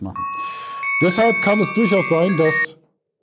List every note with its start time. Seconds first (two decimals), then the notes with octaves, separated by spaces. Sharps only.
0.16 C#6
0.83 C#7
1.11 G6
1.49 D7
1.62 D6
1.81 C#6
1.97 C7
2.29 G#6
2.45 A#6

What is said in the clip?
machen. Deshalb kann es durchaus sein, dass,